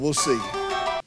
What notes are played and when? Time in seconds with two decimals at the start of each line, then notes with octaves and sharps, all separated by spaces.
0.17 C#5 F#5 D6
0.40 D5 A5 C#6
0.54 G4
0.70 F#4 E5 G5
0.86 E5 B5 D6